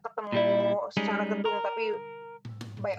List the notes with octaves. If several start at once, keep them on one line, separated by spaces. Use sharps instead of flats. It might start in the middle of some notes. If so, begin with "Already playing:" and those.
A#2 G3 E4
G3 G#3 C#4 D#4 G#4
A#4